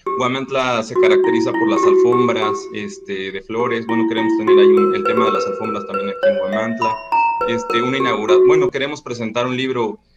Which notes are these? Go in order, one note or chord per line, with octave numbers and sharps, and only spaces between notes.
G4
F#4
E4
E4
G4
F#4
G4
G4
G4
E4
E4
F#4
A#4
B4
G4
A#4
B4
A#4
B4
C#5
E5
B5
A#5
B4
A#4
G4
F#4